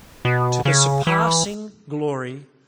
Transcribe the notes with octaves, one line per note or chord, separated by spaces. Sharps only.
B2
C#3
E3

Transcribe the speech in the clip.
to the surpassing glory